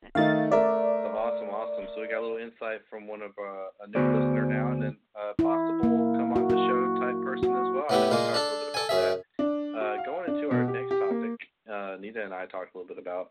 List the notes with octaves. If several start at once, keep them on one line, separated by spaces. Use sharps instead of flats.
D#3 A3 D#4 F5 A6
A3 A#4 D5 E5
D2 B3 F#4 G#4 C5 D5
E4
A#3
F#4
F#4
F#4
A2 B3 E4 G4
A#2 G#3 A#3
D4 A4
A4 G#5
F#2 G#4 E5
D4
F#4
F5
D4
B2
G4
G4
A#3